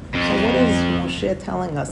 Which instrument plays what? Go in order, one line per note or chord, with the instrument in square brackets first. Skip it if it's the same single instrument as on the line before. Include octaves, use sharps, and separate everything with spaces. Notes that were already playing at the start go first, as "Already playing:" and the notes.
[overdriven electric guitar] F2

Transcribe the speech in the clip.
So, what is Moshe telling us?